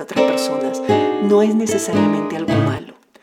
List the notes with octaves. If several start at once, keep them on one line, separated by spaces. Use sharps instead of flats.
C4 A4 A#4 C5 D5
D4 D#4 F#4 G#4
E4 A4
G#3 D4 A#4
A2 C#3 D#4 E4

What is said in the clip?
otras personas no es necesariamente algo malo.